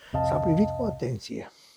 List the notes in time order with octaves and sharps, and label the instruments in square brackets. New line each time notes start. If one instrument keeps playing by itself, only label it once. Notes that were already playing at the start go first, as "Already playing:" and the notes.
[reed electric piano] C2 F2 C3 D#5 F5 A5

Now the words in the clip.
S-a privit cu atenție.